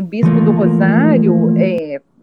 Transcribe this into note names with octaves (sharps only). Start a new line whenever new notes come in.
E3 F3 A3 A#3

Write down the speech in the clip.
O bispo do Rosário, é,